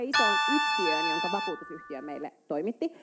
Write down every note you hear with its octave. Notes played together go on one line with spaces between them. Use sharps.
A5 D6 F#6 A6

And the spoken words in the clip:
isoon yksiöön, jonka vakuutusyhtiö meille toimitti.